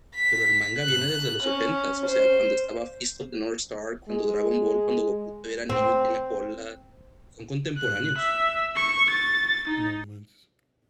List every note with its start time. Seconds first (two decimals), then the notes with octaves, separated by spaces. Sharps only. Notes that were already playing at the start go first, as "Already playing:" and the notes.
0.15 B6
0.79 F#6
1.43 C#4
2.06 C5
4.09 G#3
5.70 C4
7.78 F#6
8.18 E5
8.76 C#6
9.10 A6
9.68 D#4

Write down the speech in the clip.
Pero el manga viene desde los 80s, o sea, cuando estaba Fist of the North Star, cuando Dragon Ball, cuando Goku era niño y tenía cola. Son contemporáneos. No manches.